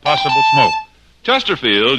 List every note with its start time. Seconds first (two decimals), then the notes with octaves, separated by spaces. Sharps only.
0.06 G5
0.18 G5
0.29 A5